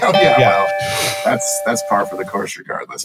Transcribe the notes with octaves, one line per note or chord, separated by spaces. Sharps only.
D5 G5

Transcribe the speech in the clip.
Oh yeah. yeah. Well, that's that's par for the course, regardless.